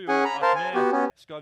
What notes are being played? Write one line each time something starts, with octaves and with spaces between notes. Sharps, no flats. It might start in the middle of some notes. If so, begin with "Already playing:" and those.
C#4 G#4 F#5 G#5
A#5 B5
A#4 C5 F5 A5
G#5
B3 F#4 G4
B3 C#4